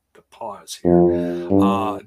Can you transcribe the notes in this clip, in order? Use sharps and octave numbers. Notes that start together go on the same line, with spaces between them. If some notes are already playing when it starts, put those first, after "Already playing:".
F2
G2